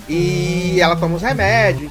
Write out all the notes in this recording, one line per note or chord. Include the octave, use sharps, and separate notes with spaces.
E3
D3
E3
F3
E3
F3
E3
D3
F2
B2
C3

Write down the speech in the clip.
E ela toma os remédios.